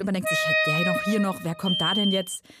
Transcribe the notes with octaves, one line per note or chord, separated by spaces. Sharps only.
D#5
G7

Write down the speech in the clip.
Und man denkt sich, der noch hier noch, wer kommt da denn jetzt?